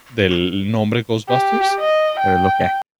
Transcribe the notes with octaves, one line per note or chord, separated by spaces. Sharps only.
G4
D#5
G5